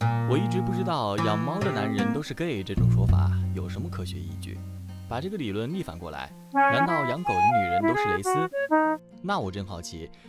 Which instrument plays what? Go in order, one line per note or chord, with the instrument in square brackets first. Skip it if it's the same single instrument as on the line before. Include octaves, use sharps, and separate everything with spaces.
[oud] A#2
E3
C3
A#3
[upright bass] A#1
F#2
[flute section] C#4
E4
G#5
F5
E4
G#4
F#4
C#5
D#4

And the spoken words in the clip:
我一直不知道养猫的男人都是 gay 这种说法有什么科学依据。把这个理论逆反过来，难道养狗的女人都是蕾丝？那我真好奇，